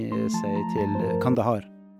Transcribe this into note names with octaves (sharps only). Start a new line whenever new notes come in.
A3 C6
F3 A5
F3 A#5
G2 A5
C5
F3 A#4